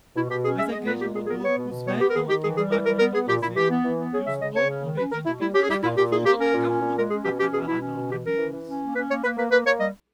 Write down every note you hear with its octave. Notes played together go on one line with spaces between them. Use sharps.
B2 E4
B2 G4
C#4 G#4
G#3 E5
B3 D#5
A#2 B4
G#3 G4
A#2 G#4
G#4
B3 A#4
B3 C#5
B2
B2
B3 C#5
B3 G4
A#4
D#3 G#4
D#3 G4
E3 G#4
G3 G#4
E3 A#4
G3 A#4
B3 A#4
B3 G#4
A#2 G4
A#2 E4
E3 G4
B3
E3
B3
C#4 G#4
C#3 E5
C#3 D#5
C#3 C#5
C#4
D#3
C#4 B4
D#3 A#4
B2 E4
G3 E4
C#4 G4
G#4
G3 G4
A#2 E4
A#2 G4
A#3 G#4
A#3 G4
C#4 A#4
A#2
C#4
A#2
G#3 A#4
C#4 G#4
B2 G4
C#4 G4
B2 G#4
B2 E4
C#4
B2
E3 G4
C#4 A#4
E3
E3
C#4
A#3
C#4 B4
A#3 C#5
A#3 B4
A#3 B4
A#3 B4
A#3 C#5
G3 D#5